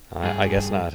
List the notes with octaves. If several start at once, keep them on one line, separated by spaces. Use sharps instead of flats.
G2 G#4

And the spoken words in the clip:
I, I guess not.